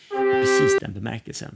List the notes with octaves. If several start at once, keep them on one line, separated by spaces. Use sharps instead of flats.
C4 G4